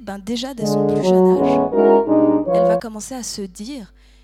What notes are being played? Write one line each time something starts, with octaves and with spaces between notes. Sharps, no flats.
D3 G#3
F#3
E2 A2 G#3 B3 C#4
G#3 C#4 D#4 E4 F#4 A#4
B2 G3 G#3 D4 D#4
F3 F4 B4 C#5